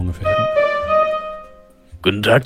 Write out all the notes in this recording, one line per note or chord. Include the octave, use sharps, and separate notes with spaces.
D#5
D5
D#5